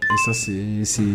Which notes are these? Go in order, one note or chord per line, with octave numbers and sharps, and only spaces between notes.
A6
C6
E7